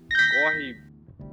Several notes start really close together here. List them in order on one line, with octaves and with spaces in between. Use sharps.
A#6 G6 B6